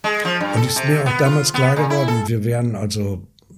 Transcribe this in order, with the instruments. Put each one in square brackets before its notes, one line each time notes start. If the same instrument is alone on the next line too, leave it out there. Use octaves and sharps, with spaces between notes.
[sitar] G#3
F3
G2
A4
C3
B3
F4
B3
A#2
E4
A4